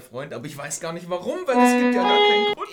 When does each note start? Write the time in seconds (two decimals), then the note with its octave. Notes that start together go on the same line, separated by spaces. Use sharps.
1.53 B3
2.03 G#4